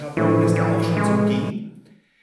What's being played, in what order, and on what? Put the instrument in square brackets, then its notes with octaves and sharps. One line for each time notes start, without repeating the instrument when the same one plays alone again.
[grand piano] A2 F3 A3 D4 [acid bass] E3
[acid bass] E3
G#3